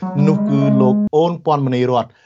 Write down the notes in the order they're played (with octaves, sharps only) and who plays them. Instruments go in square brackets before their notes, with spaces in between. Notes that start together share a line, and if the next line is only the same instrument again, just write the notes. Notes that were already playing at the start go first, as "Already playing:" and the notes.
[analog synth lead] F#3
G3
G#3
A3
G#3